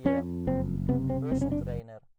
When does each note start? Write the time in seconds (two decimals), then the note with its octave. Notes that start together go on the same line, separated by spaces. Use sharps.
0.05 F2 C#4
0.47 F#1 C4
0.89 C3 B3
1.10 C4
1.31 F#1 C4
1.41 C#4
1.52 D4